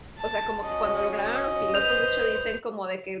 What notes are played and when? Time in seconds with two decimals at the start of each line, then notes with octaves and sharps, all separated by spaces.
0.18 A5
0.62 C#4 F#4 D#5
1.25 D#5
1.74 B4 C5 G6 F7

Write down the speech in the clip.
o sea, como que cuando lo grabaron los pilotos, de hecho dicen como de que,